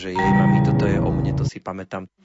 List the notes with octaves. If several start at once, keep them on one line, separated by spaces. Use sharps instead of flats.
A#1 E2 C#3 G3 A#5